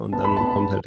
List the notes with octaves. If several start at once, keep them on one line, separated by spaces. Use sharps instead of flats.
B3 A5
B5
B3 A5